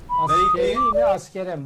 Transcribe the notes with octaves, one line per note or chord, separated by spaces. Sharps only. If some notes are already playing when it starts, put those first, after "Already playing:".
B5
D#6
B4
D6
D5